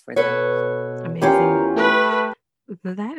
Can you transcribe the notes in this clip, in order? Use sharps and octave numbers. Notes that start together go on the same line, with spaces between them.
B2 A4 B4 C#5
E2 C#4 F4 G4 A#4 G5
A3 B4